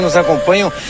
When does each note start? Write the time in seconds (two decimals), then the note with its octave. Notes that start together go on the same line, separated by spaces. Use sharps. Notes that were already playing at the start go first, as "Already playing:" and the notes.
0.02 D5
0.13 C5
0.24 D5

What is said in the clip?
nos acompanham